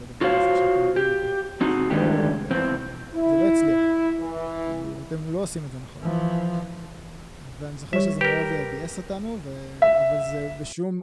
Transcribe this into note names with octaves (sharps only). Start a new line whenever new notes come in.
F4 F#4 C5 C#5 F5
G4
C4 D#4 F#4
G2 D#3 G#3 A3 D4 G4
E2 C4
E4
E3
E3 F3
G3 C#5 E5
G4 A#4 B4
E5